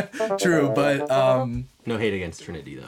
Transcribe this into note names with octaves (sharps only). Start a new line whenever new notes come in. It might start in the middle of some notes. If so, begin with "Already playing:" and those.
A3
G3
G2
A2
G2
A2
G2
A2
D3
G3
G3
C4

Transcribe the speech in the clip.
True, but um no hate against Trinity though.